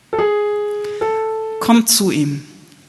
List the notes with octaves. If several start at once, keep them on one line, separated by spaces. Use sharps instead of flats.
A4
G#4
A4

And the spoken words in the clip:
Kommt zu ihm.